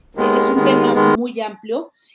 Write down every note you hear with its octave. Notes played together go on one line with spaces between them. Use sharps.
D#2 D#3 G#3 B3
D#2 D#3 G#3 B3
D#3 G#3 B3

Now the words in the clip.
es un tema muy amplio,